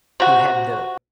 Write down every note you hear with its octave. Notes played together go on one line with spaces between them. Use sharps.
C3 F#4